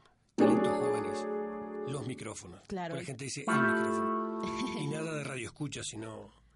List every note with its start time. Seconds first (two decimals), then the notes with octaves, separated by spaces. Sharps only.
0.38 F#3 A3 D4 G#4 C#5
3.47 A3 E4 F4 G4 A4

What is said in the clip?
talentos jóvenes, los micrófonos. Claro. Porque la gente dice el micrófono. Y nada de radio escucha, sino